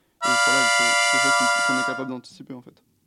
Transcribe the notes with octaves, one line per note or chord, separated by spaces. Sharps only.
D5 F5 B5